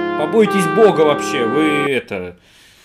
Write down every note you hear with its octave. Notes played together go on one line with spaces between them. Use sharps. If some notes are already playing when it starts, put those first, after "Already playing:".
Already playing: G#2 F3 F4
G4
G4